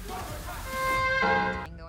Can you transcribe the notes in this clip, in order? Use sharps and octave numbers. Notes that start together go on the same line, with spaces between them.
C5
B1